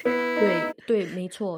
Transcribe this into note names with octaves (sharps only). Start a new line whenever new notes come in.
B3 E4
D#4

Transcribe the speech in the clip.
对对，没错。